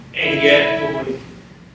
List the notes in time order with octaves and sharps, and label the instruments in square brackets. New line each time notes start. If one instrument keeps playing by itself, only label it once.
[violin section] E4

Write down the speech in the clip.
and yet believe.